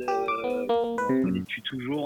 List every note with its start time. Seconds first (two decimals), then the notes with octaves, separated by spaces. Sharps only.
0.08 G4
0.28 D6
0.44 B3
0.69 A#3
0.84 A#3
0.98 B4
1.09 C3
1.24 F#2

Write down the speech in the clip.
Euh, on se connaît depuis toujours.